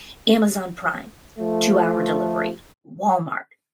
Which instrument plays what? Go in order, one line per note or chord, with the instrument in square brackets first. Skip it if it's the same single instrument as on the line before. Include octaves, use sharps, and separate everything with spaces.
[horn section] F3 A3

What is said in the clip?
Amazon Prime, two hour delivery. Walmart,